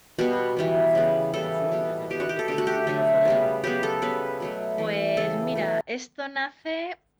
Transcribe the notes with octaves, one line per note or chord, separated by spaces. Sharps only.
B2 G3 B3 F#4
E3 G3 B3
C#3 G3 B3
C#3 E3 G3 B3 A4
B2 G3 B3
E3 G3 B3 G4
F#4
G4
A4
D3 A3 G4
F#4
G4
D3 F#3 A3
C#3 G3 B3
C#3 F#3 B3 G4
A4
C#3 G3 B3 B4
B2 F#3 A3
E3 A3
C#3 E3 G3 A4
B2 A3